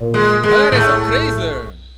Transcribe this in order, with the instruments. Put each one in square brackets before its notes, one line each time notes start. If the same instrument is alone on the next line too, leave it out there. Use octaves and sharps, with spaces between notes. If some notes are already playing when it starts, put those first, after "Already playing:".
Already playing: [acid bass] A#2
[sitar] G#3
G#3
[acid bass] A2 [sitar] A3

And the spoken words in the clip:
Galera, esse é o Chrysler.